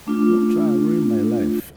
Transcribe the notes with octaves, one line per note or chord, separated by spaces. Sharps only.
A3 D4 F4